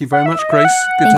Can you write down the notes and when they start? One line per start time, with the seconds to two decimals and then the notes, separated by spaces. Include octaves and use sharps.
0.13 F#5
0.26 E5
0.39 D#5
0.52 E5
0.65 F#5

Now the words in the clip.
you very much, Grace. Good Thank to